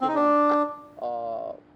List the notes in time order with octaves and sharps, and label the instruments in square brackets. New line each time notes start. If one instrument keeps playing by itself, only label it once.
[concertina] C4
D#4
D4